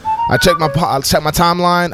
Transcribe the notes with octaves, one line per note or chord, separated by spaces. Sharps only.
A5
A#5
F#6
D6
C#5